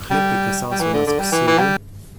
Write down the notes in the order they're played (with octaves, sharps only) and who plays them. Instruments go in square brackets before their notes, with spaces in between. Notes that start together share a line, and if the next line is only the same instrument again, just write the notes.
[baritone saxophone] G3
G3
E3
D3
D3
G3
E3
E3
G3